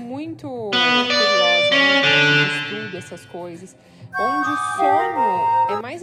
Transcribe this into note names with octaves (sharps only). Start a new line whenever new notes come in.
B3
D5
C#4
D3
F#5 C#6 G6
G#5 D6 D#6
G4 F5 G5
A#4
C5 A#5
G#4 E6